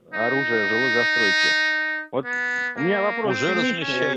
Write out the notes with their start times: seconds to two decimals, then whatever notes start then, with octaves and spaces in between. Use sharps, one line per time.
0.14 D#4
2.25 B3
2.77 A#3
3.30 C4
3.82 C#4